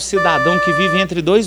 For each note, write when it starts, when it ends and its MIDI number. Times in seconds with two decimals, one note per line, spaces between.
0.16 1.03 74